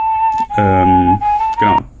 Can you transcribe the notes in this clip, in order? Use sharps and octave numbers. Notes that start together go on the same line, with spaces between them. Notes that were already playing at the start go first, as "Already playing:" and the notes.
Already playing: A5
G#5
G#5
A5
A#5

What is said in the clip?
Ähm, genau.